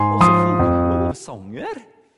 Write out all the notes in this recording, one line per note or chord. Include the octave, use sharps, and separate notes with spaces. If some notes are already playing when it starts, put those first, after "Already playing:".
Already playing: G#2 G#5 C6
F3 C6 D#6
F2